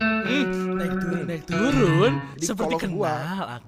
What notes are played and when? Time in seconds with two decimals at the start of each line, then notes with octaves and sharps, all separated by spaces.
0.01 A3
0.26 F#3
1.52 E3
1.69 D3
1.86 D3
2.03 C#3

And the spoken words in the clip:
Hmm, naik turun, naik turun. Jadi Seperti kalau gua- kenal aku.